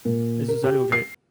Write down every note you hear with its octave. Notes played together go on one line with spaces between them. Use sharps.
A#2
A#4
G4
C7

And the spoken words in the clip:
Eso es algo que